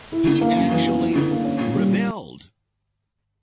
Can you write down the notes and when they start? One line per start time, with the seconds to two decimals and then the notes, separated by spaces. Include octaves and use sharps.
0.12 E4
0.27 D3
0.41 A#3
0.56 F#2
0.72 E3
0.86 B3
1.01 E4
1.16 D3
1.31 A#3
1.45 C#4
1.60 A#2
1.75 G3